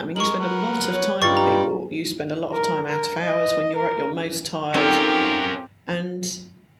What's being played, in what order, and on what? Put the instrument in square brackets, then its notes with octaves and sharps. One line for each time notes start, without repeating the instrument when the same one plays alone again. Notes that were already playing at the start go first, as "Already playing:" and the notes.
[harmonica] G#3 A#4 [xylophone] C#6 F#7
[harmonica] A#4 B4 F#5
[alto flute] C#5
[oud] G2 [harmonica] D#4 D5 [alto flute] F4 [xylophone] C#6 A6
[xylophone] A#5
[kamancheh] A#4
A#4
D#5
A#4
[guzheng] C4 A4 [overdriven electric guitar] C#4 A#4 [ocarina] D#4 [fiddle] F4 G4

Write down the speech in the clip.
I mean, you spend a lot of time with people. You spend a lot of time out of hours when you're at your most tired, and